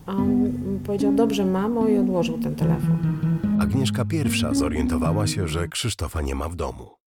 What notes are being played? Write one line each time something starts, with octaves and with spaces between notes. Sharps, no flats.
F#2 C#3 B3
C#4
B3
A#3
E3
E3
D#3
E3
G#2 G#3
A#3
C#4
B3
D#3